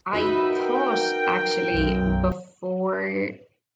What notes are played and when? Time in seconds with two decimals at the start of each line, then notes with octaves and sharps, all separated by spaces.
0.13 D#4 F#4 B4 E5 B5
0.48 A#4 G5
1.69 B1 F#2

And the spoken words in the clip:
I thought actually before